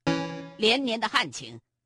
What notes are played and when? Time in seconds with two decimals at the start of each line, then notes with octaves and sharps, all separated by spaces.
0.07 E3 C#4